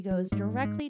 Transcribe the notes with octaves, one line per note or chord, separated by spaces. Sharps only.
F#3
G#2 G3
G#3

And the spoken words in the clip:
goes directly